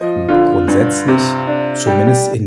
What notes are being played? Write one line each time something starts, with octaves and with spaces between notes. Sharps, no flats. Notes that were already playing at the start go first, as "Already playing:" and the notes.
Already playing: F3 D#5
D3 F4
G2
C3
D4
G3 G4
G4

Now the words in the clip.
ähm, grundsätzlich, zumindest in